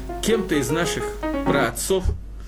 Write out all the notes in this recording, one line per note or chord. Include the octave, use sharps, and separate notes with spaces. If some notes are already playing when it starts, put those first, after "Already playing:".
Already playing: C3 F#3
F4
F#4
G#4
A#4
G#4
G#4
D#4
C#4
C3 D#3 F#3 C#4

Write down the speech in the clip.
кем-то из наших праотцов,